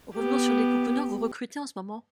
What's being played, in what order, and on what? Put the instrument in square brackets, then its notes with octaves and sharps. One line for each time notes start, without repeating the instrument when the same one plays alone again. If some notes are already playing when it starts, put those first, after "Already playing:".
[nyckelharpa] B3 G4